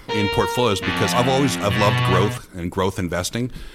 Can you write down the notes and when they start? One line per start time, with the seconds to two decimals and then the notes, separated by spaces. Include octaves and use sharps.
0.10 A#4
0.82 F2
1.70 B2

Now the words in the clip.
in portfolios because I've always I've loved growth and growth investing.